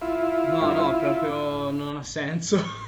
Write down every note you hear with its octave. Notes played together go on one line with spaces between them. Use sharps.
E4 F4